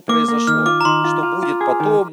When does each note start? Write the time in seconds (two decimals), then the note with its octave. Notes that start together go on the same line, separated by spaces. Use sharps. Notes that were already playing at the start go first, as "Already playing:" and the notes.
0.09 A#3 D6
0.28 A#3
0.47 D#3 F6
0.66 F4 D6
0.81 A#5
0.85 D#3 C6
1.04 F4
1.23 F4
1.43 F4
1.61 G#4
1.80 D#3